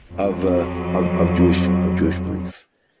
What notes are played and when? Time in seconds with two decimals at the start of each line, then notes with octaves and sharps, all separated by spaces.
0.12 F2 F#3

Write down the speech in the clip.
of, uh, of of Jewish of Jewish belief.